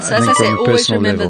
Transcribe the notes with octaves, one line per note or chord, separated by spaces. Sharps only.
D#6
D5
B5
C#6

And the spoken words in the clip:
So as I say, always remember level.